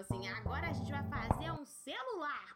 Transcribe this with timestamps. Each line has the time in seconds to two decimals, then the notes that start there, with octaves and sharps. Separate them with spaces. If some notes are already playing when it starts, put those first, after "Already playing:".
0.10 A#2
0.45 E2
0.66 F#2 A2 E3 G3
1.15 E1 D2 A#2 G#3
1.33 C2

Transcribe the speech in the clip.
assim, agora a gente vai fazer um celular.